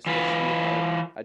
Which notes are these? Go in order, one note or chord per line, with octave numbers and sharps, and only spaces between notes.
E3 F4 B4